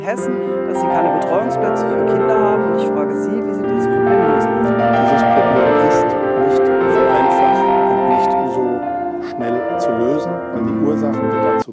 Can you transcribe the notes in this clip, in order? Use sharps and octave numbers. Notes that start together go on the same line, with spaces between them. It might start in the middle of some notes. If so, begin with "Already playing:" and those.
Already playing: G3
F3
C4
F3 G5 A#5
F5 A5
F3 D5 F5
C5 E5
C3
F4 A4
A3 G4 A#4
A#4 D5
C3 A4 C5
G4 A#4
A3 A4 C5
A4 C5
G3 G4 A#4
D4
D4
D4
A#2 G4
G4
A#2 G4
F4 A4
A3 G4 A#4
A#2
A#4 D5
A#3 D5 F5
E5 G5
A#3 D5 F5
D5 F5
F3 A#4 D5
A4 C5
D4
A4 C5
F3
G4
C4 G4
F4
C4 G4
G4 A#4
F3 A4 C5
C5 E5
C4 G5 A#5
F5 A5
G3 E5 G5
G5 A#5
C4 F5 A5
C4 F5 A5
F5 A5
F4
D4
F4
F4
E4 D5 F5
A#4 D5
F3 D5 F5
A#4 D5
F3
C4
A2
C4
A2 A4 C5
A4 C5
C4